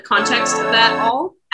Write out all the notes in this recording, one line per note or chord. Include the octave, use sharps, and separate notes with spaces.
F2 D3 A3 A4 C#5 E6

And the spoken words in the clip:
context of that all